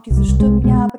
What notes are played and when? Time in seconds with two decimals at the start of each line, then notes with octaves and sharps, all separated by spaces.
0.11 C2
0.17 G3
0.28 C2
0.40 G#3
0.46 C2
0.64 B2 G#3